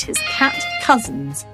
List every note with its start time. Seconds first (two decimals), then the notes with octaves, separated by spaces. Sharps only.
0.16 D#5
0.28 F5
0.39 F5